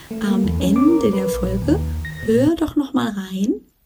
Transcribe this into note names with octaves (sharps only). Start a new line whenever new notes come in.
A3
A#3
E2
C#4
D6
A#4
B4
A#1
D#2
A#6
A#2